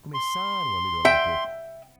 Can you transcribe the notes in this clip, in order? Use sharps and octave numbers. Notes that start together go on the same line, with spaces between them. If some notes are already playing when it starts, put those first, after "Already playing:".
C6
E5 G5